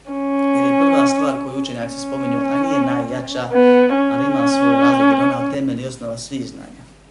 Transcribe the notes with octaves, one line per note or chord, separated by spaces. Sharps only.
C#4
C#4
B3
C#4